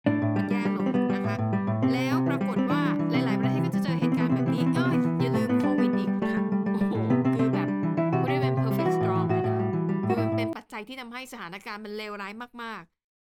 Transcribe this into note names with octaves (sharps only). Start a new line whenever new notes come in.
A2 D4
A2
G3
G3
G3
G3
C4
G3 B3
G3
A2
A2
G3
A2
C3 C4
C3
C3
E3
G3
G3 C4
E3 D4
G3
E3
C3 C4
G3
C3
E3
G3
E3
E3 B3
C4
E3 B3
C3 C4
B3
E3 C4
E3 B3
C4
C3 B3
C4
E3 B3
E3
C3
A2 A3
A2 B3
G3 D4
G3 B3
G3
G3
G3 A3
G3
G3
G3
G3
A2
C3 B3
C3 C4
C3 C4
G3 D4
G3
E3
E3 E4
C3 F#4
C3 G4
C3
C3
G3
E4
E3 F#4
A2
E3
A2 F#4
A2
G3
E3
G3
A2
F#4
A2 E4
A2